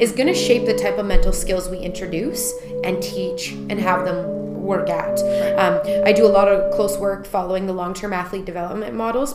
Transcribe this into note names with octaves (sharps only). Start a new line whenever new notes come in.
D3 G#3 B4
A2 F3 A3
C#5
A2 F#3 A3
B4
D3 G#3 B4
C#3 G#3
C#5
D3 G#3 D5
B2 G#3 D5
A2 G#3 D5
C#3 G#3